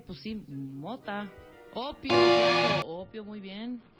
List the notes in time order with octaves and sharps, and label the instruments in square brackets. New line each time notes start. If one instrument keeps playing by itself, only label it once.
[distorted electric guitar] E2 F5 [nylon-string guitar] F4 F#4 [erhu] D5 [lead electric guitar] G#5